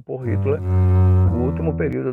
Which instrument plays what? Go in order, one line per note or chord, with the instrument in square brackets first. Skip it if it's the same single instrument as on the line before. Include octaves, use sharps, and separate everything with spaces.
[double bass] G2
F#2
E2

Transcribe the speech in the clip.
por Hitler, o último período